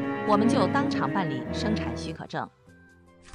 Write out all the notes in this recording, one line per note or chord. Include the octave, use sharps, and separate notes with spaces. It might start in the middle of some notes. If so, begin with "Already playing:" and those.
Already playing: A#2 C#3 G#3 C#4
G#2 E3 A#3
A#2 D#3 G#3 D#4
E2 D#3 E3 F#3 A#3 E4